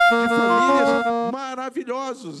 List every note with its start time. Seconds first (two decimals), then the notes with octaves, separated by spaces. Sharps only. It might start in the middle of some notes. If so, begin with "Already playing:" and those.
Already playing: F5
0.11 A#3
0.30 A#3
0.49 F4
0.68 C#4
0.87 A#3
1.05 A#3